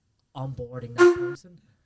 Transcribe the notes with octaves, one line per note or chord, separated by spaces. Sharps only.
F4